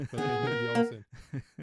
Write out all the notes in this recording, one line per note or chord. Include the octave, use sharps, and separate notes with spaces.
B3 G#4
A#4
A#3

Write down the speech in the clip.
Ich weiß gar nicht mehr, wie die aussehen.